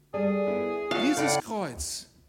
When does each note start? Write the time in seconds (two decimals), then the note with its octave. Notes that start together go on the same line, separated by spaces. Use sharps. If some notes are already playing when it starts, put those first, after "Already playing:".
0.14 G3 G#4 A4 D5
0.46 B3 E4
0.91 F#3 F4 F5
1.17 A2 C#3 A3 D5 F#5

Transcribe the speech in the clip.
Dieses Kreuz,